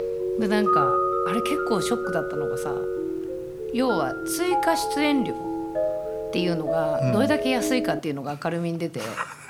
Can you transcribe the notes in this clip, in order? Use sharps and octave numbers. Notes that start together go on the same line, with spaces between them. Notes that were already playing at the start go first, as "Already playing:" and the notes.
Already playing: F#4 A#4 C#5
F#4
F#4
D#6
C#5 E6
D#6
A#4 E6
F#4
F6
F#4
C#5 F#6
A#4
F#4
E4
C5
A4
E4 F6
E4
C5 G#5
A4
E4
E4
C5 D#5
A4
E4
D5 E5
B4
G#4
D#4